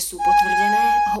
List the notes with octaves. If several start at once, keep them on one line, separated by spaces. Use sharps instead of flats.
G#5